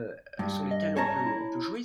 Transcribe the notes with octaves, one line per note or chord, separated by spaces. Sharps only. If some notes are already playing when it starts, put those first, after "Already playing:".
G2
D#5
C#4 C#5 A5 A#5
E4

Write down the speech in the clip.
sur lesquels on peut, on peut jouer.